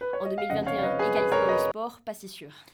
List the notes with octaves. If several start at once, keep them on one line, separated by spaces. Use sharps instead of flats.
B4
C#5
D#5
F5
F1 F2 C#3 D#5 F#5
C#5 F5
F5
B4 D#5
G#4 B4
G#4 B4
A#4 C#5
B4 D#5